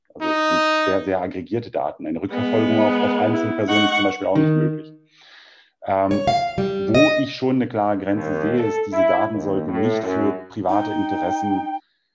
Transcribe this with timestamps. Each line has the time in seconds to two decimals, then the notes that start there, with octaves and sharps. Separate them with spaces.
0.22 D#4
2.31 G#3 B3
3.34 E4
3.68 D#4 F#5 C#6
4.35 D#3
6.11 C#5
6.27 F5
6.58 G3
6.95 D#5
8.12 D#2
8.58 A4
8.92 E4
9.34 D#2
9.67 A2
10.02 F#2
10.69 D#4 G5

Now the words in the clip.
Also es sind sehr, sehr aggregierte Daten. Eine Rückverfolgung auf, auf einzelne Personen ist zum Beispiel auch nicht möglich. Ähm, wo ich schon eine klare Grenze sehe, ist, diese Daten sollten nicht für private Interessen